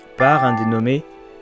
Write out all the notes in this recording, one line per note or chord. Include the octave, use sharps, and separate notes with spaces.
G5 D6 A6 C7
G5
A5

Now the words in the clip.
par un dénommé